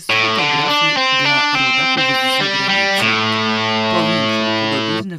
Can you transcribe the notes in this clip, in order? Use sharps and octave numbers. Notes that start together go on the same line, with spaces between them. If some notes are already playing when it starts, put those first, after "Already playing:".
A2
D3
D4
C4
D4
C4
C4
G3
G3
A2